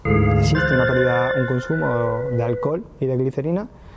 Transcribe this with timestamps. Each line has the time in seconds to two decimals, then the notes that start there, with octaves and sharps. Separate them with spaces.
0.05 D2 G#2 D3 E3 G#4 F5
0.55 C5 C6 F6 F#6 A6
1.72 B4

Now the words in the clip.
existe una pérdida, un consumo de alcohol y de glicerina